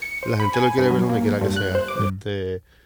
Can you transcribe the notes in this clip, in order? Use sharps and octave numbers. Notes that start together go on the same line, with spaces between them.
C#7
C5
B5
G#5
G2
F#3
A#3
G2
F#6
C5
D6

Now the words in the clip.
la gente lo quiere ver donde quiera que sea. Mm. Este,